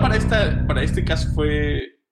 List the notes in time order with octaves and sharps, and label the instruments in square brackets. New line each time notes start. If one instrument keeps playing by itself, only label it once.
[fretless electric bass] D1 B1